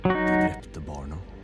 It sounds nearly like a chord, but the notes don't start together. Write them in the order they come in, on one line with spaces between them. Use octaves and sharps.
F#3 F#4 D#4